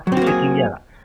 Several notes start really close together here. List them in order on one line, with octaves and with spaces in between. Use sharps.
F#3 C4 F#4 A#3 G#4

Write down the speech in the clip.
的确听见了。